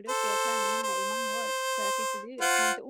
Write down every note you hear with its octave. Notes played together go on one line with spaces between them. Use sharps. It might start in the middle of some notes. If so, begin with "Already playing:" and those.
A4 C5
C5
F4 C5 F#5